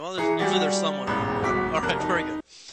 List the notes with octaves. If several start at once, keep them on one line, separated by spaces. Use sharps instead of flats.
E3 G#4 A#5 C#7
G3 F#4 G4 D5
E1 A1 G#2 B5 F#6
G1 F#4 D6 B6
F1 A#4 A5 F#6
D#4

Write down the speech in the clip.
Well, there's, usually there's someone around here. I don't know. All right. Very good.